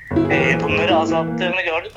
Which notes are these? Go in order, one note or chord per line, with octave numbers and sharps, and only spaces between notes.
G1
E4
G#4
E3 G4
A#4
G#4
A#1
G#4
G#2
G#4
A#3 E4
E3
A#3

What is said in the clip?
E, bunları azalttığını gördük.